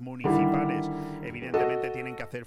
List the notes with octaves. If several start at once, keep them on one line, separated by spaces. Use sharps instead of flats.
D3 D#3 G3 E4
F#4 A4 D#5